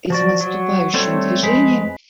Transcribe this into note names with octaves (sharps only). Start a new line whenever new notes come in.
F3 F#4 D5
F#3
G3 A3 C4 A4 C#5
F2 G#3 B4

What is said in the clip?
этим отступающим движением